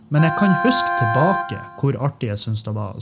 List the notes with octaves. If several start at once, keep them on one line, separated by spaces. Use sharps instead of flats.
F4 G5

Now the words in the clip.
Men jeg kan huske tilbake hvor artig jeg syns det var.